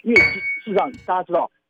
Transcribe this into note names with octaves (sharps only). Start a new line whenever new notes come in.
C#7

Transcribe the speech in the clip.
因为事实上大家知道，